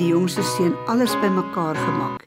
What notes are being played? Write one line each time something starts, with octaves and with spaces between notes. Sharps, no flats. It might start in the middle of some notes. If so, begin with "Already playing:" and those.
Already playing: C#3 F#3 D#4 G#4 B4
B2 B3 D#4
G#3 C#4 G#4
B2 G#3 C#4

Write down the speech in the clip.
die jongste seun alles bymekaar gemaak